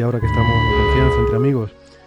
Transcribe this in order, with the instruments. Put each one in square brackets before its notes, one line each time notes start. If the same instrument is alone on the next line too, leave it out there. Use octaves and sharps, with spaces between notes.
[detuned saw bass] D2 [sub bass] G#2 [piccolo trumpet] B5
[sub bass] C2 [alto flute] G#4